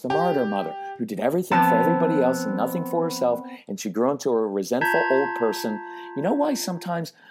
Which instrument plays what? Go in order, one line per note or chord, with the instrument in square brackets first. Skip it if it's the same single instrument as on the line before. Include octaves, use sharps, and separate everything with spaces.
[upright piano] G4
[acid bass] F3 [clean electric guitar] B3 C4 [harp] A5
[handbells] F4 A5 A#5 G6 G#6 B6